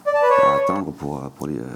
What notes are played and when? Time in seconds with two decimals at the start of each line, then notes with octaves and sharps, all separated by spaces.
0.07 D5
0.15 A5
0.22 B4
0.30 C#5